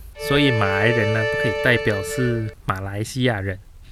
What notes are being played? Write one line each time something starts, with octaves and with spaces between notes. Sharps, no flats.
A4 D5